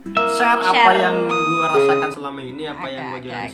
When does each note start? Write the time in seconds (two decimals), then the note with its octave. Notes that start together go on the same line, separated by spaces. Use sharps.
0.17 A#3 E5
1.30 D#6
1.74 C#3 G#4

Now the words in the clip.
share, apa Share. yang gue rasakan selama ini apa Oke, yang gue oke, jalani oke.